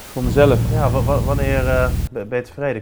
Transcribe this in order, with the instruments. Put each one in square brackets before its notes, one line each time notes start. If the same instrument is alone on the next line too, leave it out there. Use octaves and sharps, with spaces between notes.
[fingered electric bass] D#1 A#1 A2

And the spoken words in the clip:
voor mezelf. Ja, wanneer uh, ben je tevreden?